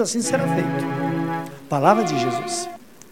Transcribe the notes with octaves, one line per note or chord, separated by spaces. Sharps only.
C#3 E3 G#5
F4 F#4 D6